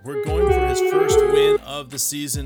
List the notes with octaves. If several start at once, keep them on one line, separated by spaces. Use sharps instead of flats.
G#4
G4
F#4
F#4
G4
G#4
A4
G#4